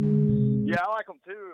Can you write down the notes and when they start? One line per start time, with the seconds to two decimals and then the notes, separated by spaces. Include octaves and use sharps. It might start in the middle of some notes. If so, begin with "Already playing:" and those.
Already playing: D3 G#3
0.29 C3